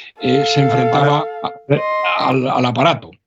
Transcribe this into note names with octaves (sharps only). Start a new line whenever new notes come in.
A4 F5
D#5 C6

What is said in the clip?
se enfrentaba al aparato.